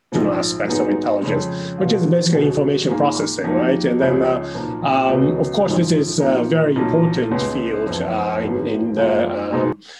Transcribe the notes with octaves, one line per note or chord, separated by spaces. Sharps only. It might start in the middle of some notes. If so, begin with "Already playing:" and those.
A#1 G#2 F3
G#2 F#3 B3 D#4 G#4
F2 C#3 G#3
B2 F#3 B3 F4
C#2 B2 F#3
G#2 D#3 A#3 F4 G#4
F2 D#3 F#3 A#3 D#4
C#2 C#3 F3
B1 A#2 F3 A#3
C#2 C#3 F#3 B3 F#4
A#1 G#2 F3
A#2 F3 A#3 D#4
B1 A#2 F#3 A#3
C#2 C#3 G#3 B3
F#1 F2 F3 B3
G#1 G#2 F#3 B3
F#2 F3 A#3 F4 G#4
B2 G#3 D#4 G#4